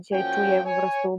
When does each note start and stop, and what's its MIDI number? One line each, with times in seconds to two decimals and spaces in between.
0.13 0.61 46
0.13 0.61 53
0.13 0.61 61
0.13 0.61 66
0.13 0.61 79
0.65 1.04 73
0.65 1.04 80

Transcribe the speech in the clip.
dzisiaj czuje po prostu,